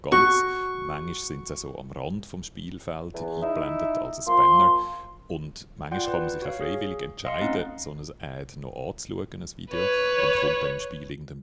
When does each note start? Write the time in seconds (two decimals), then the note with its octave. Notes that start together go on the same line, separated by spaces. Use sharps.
0.12 F#4 C#6
3.13 E2
3.41 D#4 E4 E5
4.26 F3 A#3 C6
5.91 F4 D5 F#5 G5 C6 G6
6.07 B4
6.42 F#4 C#5 F5
6.61 G#4
7.25 D#5 F5 C6 C#7
7.41 A3 C4 C#4 D#4 D#5 F#5
9.71 B4 C#5